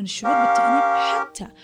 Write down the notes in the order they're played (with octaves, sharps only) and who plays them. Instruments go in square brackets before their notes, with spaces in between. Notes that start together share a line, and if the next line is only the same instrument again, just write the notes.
[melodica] C#4 G4 A#4 [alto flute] F5